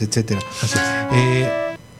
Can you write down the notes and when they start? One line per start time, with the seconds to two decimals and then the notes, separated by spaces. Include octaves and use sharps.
0.30 C5
0.71 C#4 F4 F#5 G#6
1.09 E4 B5
1.43 D5 E5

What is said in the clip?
etcétera. Así es. Eh,